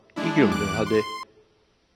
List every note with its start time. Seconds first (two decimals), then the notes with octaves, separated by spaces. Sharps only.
0.16 G#3 D4 E4
0.51 E2 D6 F#6
0.86 C6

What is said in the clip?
i grunden hade